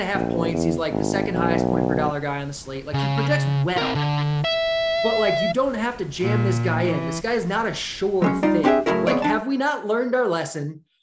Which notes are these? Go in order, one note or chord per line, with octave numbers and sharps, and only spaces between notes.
A#1
E2
G#1
B1
C#3
C4 A#4
D3
E5
A#2
E3
F#3 G#3 C#4
G3 D#4 F4 D5
C4 D4 G4 G#4 E5
A2 C#3 E3 F#3 E4 A#4
G#3 B3 C4 C#5 D5
D4 A5